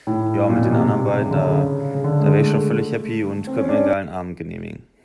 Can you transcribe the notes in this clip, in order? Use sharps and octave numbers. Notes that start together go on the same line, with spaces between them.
A2
A#2
B2
C3
C3
C#3
D3
C#3
C#3
D3
G#3
A3
C4
C#4
D4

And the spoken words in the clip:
ja, mit den anderen beiden, da, da wäre ich schon völlig happy und könnte mir einen geilen Abend genehmigen.